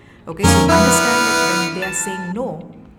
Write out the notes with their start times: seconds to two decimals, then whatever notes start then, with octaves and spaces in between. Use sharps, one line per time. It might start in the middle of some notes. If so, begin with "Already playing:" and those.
0.44 F2 D3 A#3 C#4 A#4
0.69 D3 B3 E4 B4 F6
1.82 A5